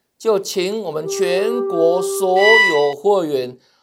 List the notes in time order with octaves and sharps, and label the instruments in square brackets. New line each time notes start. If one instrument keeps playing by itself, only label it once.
[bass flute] G4
[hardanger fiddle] B5